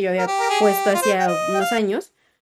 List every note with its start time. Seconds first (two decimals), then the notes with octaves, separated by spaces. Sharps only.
0.18 A#4
0.27 G4
0.40 A#4
0.50 G#4
0.61 G4
0.94 F4
1.02 C5
1.19 G5
1.27 D#5
1.55 G5
1.60 F5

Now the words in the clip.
yo había puesto hacía unos años.